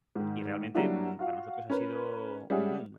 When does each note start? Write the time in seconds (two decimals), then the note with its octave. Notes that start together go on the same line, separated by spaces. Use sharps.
0.15 G#2 D#3
0.74 F#3 G3 A#3 D4 E4 F#4
1.19 F4 F#4 F5
1.70 C#4 A#4 B4
2.50 G3 G#3 C#4 G#4 E5 F#5